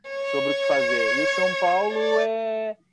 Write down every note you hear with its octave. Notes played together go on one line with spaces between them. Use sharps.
C#5
D5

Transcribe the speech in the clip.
sobre o que fazer. E o São Paulo é.